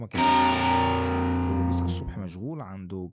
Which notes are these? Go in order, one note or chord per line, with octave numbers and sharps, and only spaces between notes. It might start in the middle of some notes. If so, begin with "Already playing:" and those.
F2 A#4